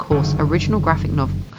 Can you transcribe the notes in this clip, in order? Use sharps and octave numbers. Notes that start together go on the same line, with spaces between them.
F#1 D3 D#3